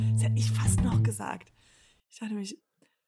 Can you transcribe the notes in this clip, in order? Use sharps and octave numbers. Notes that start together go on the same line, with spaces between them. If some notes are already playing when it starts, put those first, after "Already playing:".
Already playing: A2
F#2
F#2
A2